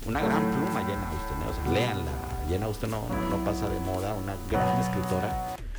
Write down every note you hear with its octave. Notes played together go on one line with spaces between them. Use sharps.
A2 F#3 A3
B2 G3 B3
F#3 B3 E4
B2 F#3 B3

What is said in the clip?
Una gran pluma, Jane Austen, ¿eh? o sea, léanla. Jane Austen no, no, no pasa de moda, una gran escritora,